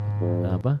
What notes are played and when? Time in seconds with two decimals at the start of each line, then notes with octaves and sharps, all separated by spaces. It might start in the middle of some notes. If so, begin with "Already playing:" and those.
Already playing: G#2
0.21 F2